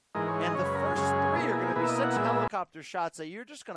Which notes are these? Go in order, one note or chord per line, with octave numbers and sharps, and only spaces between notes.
G#2 E3 G#3 D#4 A#4
C#5
D#5
F#2 C#3 G#3 C#4 C#5
B4
A#4
G#4
F#2 C#3 G#3 C#4
B2 A#3 E4
B2 A#3 E4 B4
E5
D#5
F#5
A#2 G#3 B3 E5